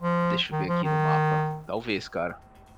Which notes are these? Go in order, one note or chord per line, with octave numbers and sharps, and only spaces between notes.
F3
D#3
F3
D#3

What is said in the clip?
Deixa eu ver aqui no mapa. Talvez, cara.